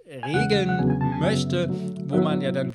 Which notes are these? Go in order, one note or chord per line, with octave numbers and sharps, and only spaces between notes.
G#5
E2 C#3 E3 G#3 F#5
F#5
E2 C#3 F#3 B3 D4 G#5
G#5
A5
G#5
F#2 C#3 F#3 B3 E5
D3 F#3 A3
A2 F#3 B3 E4 E5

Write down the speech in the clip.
regeln möchte, wo man ja dann